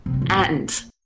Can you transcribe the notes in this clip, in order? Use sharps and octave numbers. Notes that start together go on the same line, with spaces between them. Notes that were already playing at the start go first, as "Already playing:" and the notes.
C3
G#3
A2
A#2
A#3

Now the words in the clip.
And